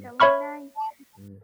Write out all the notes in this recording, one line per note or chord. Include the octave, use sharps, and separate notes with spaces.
C#5 E5 B5 C#6 F6